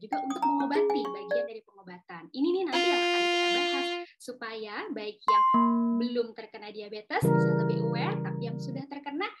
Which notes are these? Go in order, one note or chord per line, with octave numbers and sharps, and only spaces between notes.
G5
D#6
A#5
C#4
G#4
G#5
C#6
D5
F4
C6
A#3
C#3 E3 G3 A#4